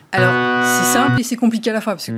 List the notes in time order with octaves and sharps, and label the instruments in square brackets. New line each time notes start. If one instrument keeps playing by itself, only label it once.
[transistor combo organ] B2 F#4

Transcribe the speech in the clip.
Alors, c'est simple et c'est compliqué à la fois, parce que mmh.